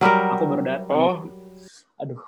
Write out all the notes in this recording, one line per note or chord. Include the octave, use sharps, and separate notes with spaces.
F#3 G3 G4 A#4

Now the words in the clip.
Aku baru datang. Oh, aduh.